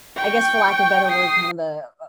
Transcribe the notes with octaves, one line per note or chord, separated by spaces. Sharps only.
G5 C#6
D#6 C7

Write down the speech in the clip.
i guess for lack of a better word kind of a